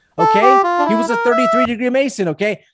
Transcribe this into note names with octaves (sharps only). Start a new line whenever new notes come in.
A4
G4
F4
D4
E4
A#4
E5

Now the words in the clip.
okay? He was a 33 degree Mason, okay?